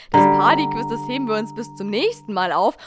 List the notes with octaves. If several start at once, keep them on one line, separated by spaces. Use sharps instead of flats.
D3 G3 A#5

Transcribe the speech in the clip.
Das Partyquiz, das heben wir uns bis zum nächsten Mal auf.